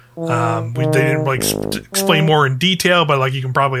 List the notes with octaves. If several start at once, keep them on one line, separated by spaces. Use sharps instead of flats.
E3
D#3
G#1
G3